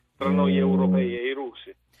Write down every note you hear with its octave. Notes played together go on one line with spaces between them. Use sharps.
F#2 F#3